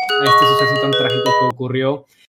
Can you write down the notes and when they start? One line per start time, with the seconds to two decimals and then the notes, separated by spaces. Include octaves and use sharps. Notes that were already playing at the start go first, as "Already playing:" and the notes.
Already playing: F#5
0.09 G#4 F#6
0.26 D#5 C#6
0.42 G#4
0.59 D#5
0.76 G#4
0.93 B4
1.10 G#4
1.26 D#5 B5